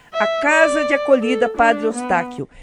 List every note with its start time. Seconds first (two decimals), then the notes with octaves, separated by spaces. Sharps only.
0.14 E5
0.49 D5
1.22 A4
1.58 D4
1.94 B3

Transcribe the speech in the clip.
a Casa de Acolhida Padre Eustáquio.